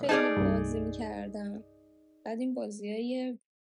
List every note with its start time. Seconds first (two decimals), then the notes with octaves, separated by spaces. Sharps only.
0.09 D#4 G#4 D5 A5 F6
0.36 C2 G2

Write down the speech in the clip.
خیلی بازی می‌کردم. بعد این بازی های